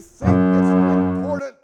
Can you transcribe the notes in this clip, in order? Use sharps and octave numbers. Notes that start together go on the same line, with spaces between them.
F#2